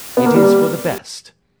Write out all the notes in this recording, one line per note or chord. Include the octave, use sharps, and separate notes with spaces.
B3
A#3
G3